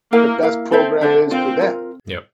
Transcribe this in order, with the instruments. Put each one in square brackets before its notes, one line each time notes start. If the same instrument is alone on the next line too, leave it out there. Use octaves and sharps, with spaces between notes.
[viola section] A#3 [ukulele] E4 A#4 F5
[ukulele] E4 A#4 F5
[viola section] C4 [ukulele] A4 C5 E5
[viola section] D3 D4 [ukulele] A4 C5 E5
[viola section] C4 [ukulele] F4 A#4 F5
[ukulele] F4 A#4 F5